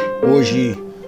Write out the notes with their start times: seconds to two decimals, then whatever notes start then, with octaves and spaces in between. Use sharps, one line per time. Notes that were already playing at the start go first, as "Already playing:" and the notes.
Already playing: C5
0.23 A#3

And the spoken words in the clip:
Hoje,